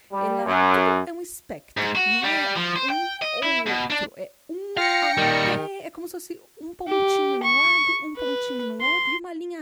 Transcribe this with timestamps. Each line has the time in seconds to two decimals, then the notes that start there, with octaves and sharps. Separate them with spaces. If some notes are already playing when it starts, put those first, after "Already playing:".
0.12 G3
0.46 F#2
1.77 G#2
1.95 F#4
2.23 G3
2.56 F3
2.76 C5
2.89 G5
3.22 D#5
3.43 E4
3.66 B2
3.90 D4
4.77 F4 F5 G5 A#6 C#7
5.18 A#2 D#3 G3
6.88 G4
7.43 C#6
8.17 B4
8.81 C6